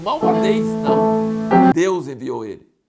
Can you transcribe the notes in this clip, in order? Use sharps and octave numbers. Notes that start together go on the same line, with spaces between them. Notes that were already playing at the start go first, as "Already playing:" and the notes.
E3 A3 E4 A4
E3 A3 E4 A4
F#3 C4 G4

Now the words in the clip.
malvadez. Não, Deus enviou ele.